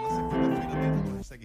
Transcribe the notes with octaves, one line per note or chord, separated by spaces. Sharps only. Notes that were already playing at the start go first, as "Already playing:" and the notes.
Already playing: A4
E2
C3 E3 A3 C4
E2 G4
D#3 A3 C4
G2